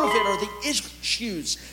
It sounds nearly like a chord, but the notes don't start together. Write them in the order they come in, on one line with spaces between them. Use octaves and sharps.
G#4 C6 B5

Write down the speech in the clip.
of it are the issues